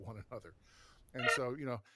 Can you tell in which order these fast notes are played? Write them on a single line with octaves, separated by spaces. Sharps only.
F5 D#5 A#4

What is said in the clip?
one another and so, you know,